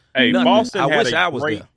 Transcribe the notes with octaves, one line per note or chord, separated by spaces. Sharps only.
B3